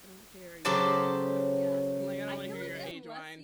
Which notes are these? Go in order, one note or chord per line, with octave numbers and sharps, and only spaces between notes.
C#3 F#3 G4 A4 C5 A5